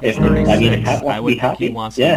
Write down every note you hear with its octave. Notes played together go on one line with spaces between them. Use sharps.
B1 G2 D#3 G3 G#3
A#1